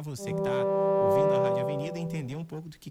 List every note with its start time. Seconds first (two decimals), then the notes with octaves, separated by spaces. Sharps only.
0.20 E3 G3